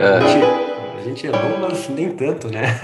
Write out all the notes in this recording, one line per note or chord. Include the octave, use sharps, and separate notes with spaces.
C4 D4 E4 G#4
G#4 B4
G3 E4 C#5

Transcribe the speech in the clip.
A, gente, a gente é novo, mas nem tanto, né?